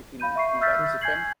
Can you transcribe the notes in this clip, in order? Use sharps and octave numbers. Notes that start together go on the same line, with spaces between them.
F5 B5 G6 D#7
E5 C#6 C7
E5 E6 F6 G6 A6 B6
G#5 G6 G#6 C7 F#7